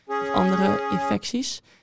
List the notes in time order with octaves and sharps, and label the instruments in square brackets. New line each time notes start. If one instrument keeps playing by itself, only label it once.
[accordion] C#4 G#4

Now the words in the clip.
of andere infecties.